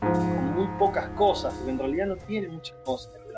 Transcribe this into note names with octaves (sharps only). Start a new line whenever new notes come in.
G#2 F3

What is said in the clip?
con muy pocas cosas, porque en realidad no tiene muchas cosas